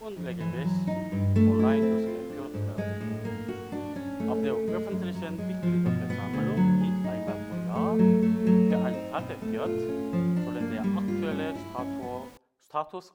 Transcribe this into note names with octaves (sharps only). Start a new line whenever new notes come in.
F2
E3
F#3
D#4
G2
A3
E4
C4
F4
D4
G#2
G#3
A2
A#3
F#4
D4
C#4
A3
C#3
G#3
F#2
F#3
G#3
F3
B2
B3
D2
F#3
G#4
D#4
G#3
F3
A3
F#3
A3
F#3
D#4
C4
B2
A3
F4
C#4
F3
D4
A#3
G3
F4
C#4
E4
C#4
B3